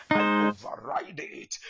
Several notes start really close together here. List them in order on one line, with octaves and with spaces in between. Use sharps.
D#4 G#3 C5